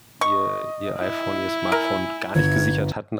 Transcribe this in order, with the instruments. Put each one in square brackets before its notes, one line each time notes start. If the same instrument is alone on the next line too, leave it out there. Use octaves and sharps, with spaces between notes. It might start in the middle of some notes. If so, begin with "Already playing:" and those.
[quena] D#5 [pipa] C#6
[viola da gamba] E4
[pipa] A#4 [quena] G#5
[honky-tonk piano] G1 [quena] G#6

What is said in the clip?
ihr, ihr iPhone, ihr Smartphone gar nicht gesichert hatten.